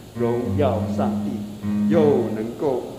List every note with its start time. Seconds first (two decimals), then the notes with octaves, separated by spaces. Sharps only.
0.16 A#2
0.45 G2
0.74 G#2
1.63 G#2
1.92 A2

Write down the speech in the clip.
荣耀上帝，又能够